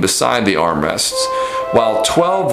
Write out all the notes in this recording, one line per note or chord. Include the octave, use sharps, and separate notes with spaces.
C5
E5
F5